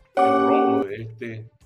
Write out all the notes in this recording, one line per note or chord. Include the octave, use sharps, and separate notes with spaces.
A#3 C#4 G4 C#5 F#5 D6